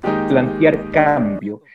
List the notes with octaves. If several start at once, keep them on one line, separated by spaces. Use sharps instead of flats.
D#2 D#3 G#3 D#4 G4
D4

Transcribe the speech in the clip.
plantear cambio.